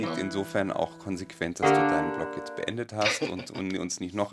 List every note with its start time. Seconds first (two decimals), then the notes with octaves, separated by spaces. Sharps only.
0.03 E3
1.63 D3 A#3 D4 G4 A4 F#5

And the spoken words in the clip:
Genau. Insofern auch konsequent, dass du deinen Blog jetzt beendet hast und, und uns nicht noch